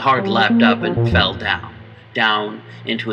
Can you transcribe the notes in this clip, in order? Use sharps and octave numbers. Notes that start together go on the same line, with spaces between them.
G3
A#3
F3
A#2
F2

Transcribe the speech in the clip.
heart leapt up and fell down, down into